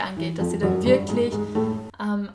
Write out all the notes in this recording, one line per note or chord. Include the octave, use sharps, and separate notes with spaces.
E3
F2 F3
F#2 F#3
G2 G3
G#2 G#3
G#2 G#3
A2 A3